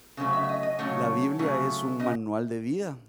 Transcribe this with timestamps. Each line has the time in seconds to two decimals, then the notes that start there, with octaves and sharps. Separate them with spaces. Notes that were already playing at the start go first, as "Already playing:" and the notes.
0.17 C#3 F#3 A3 C5
0.33 E5
0.44 E5
0.49 D#5
0.63 D#5
0.79 C#3 F#3 A3 C#5
1.39 C#3 F#3 A3
1.99 C#3 D#5